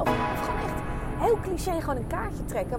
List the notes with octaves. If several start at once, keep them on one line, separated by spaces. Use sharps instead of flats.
C#2 A2 B3 D#5 G#5 B5